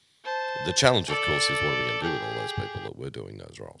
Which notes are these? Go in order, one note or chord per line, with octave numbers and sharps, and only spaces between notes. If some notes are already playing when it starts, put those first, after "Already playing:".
C5 A5
A4 D5
G4 G#4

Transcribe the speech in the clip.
The challenge, of course, is what are we going to do with all those people that were doing those roles?